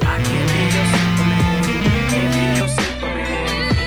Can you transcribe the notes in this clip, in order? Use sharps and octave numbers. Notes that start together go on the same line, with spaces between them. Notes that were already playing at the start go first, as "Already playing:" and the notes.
B2
D3
D#3
F3
A#3
G#3
A#3
B3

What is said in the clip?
I can't be your Superman. Can't be your Superman.